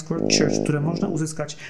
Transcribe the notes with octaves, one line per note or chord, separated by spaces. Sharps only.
G#1
G1